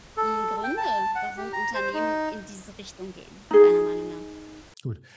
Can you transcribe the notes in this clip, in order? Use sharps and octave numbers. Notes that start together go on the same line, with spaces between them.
A4
G5
A5
F#5
G4
A#5
C5
D#4
D#4 G#4